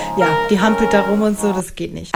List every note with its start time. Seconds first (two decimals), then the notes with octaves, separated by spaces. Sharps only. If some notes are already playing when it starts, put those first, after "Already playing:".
Already playing: C#3 F3 G#3 D#4
0.21 A#4
0.59 D#3 G#3 C#4 A#4
1.35 F3 G#3 D#4 F#4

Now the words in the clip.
ja, die hampelt da rum und so, das geht nicht.